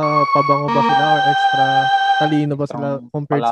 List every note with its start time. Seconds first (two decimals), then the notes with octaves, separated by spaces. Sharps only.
0.03 C#6
0.68 A#3
0.89 G5